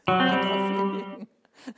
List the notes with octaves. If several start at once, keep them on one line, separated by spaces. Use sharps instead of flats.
F#3
C4
G3